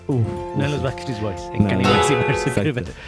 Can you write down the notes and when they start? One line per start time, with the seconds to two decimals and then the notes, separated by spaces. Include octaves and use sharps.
0.24 F3
1.84 A3 F#4 G#4 B4 C#5 E6